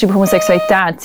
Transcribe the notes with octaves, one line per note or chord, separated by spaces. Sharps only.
D#5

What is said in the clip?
du über Homosexualität?